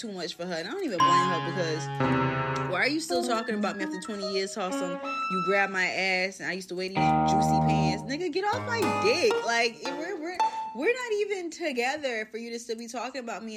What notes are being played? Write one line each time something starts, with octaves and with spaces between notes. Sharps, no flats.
C#3 C6
E2 C3
F4
B3
A6
G#3
G#6
D#4
A#6
E6
D#5
C#4
E6
D#2 D#3
G#2
B3 D4 G#4
A#4
F3
A5